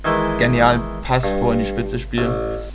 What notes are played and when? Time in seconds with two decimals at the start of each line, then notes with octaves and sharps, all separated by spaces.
0.05 D#3 E3 G#3 E4
1.23 G2
2.18 A1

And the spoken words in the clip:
genialen Pass vor in die Spitze spielen.